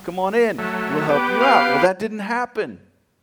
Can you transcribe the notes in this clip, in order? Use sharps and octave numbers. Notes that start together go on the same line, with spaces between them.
F#3 A3
B3 G4 D6
F5